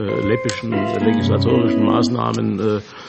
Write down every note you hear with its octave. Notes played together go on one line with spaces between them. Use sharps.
C5
F4 F#4 B4 E5 F5
A#3 G#4 B4
G2 C3 C#4
B3 C#4 E4 B4 C#5 D#5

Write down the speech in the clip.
läppischen legislatorischen Maßnahmen äh,